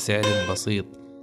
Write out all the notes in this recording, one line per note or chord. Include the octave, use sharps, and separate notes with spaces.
C5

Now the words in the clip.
سعر بسيط